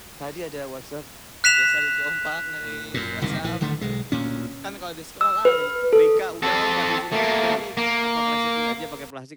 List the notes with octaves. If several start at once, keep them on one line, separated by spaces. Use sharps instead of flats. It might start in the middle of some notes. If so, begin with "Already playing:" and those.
F#6 B6 E7 F7
F#2 A#2
F#1 C2 A#2 D#3
A#1 E3
D1 D3 D#3 A3
B1 G#3
D2 A#2 C#4
E6
B4
A4
C4 A4
A3 A#3
A#3